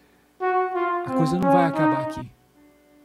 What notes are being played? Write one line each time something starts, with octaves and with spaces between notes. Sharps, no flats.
F#4
F4
C4
C#4
D#4